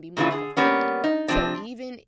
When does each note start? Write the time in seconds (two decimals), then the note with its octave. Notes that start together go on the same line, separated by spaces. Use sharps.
0.17 A#2 C#3 E3 E4 F4
0.31 D3 G#4
0.57 G3 A#3 B3 C#4
1.04 D#4
1.28 C3 F3 C4 D4